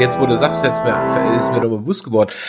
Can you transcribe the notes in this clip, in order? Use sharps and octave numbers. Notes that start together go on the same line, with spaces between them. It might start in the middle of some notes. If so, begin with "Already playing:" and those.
Already playing: E2 E3 G3
A3
C2 C3 E3